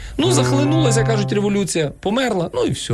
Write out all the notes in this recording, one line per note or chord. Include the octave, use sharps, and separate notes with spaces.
B2
C3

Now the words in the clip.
Ну, захлинулася, кажуть, революція, померла, ну і все.